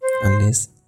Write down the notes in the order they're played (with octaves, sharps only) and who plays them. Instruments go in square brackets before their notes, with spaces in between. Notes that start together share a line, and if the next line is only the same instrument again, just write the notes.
[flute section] C5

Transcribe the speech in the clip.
unless